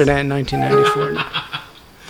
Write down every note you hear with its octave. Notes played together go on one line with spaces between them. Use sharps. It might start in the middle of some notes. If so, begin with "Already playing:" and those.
G5
F5
D5
G#4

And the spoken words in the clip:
internet in 1994. no.